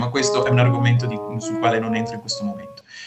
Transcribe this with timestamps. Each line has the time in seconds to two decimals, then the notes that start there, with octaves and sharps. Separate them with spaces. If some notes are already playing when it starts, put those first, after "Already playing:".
0.17 G#3
0.61 C#4
0.96 G#2
1.42 E4
1.84 A#3
2.31 C#5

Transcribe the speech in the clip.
ma questo è un argomento di, sul quale non entro in questo momento.